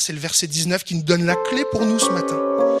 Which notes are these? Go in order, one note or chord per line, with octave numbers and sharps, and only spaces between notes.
A4 C5
G4 D#5 G5
C#4 G4 B4 C#5
A#3 C#5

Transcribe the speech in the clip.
C'est le verset 19 qui nous donne la clé pour nous ce matin.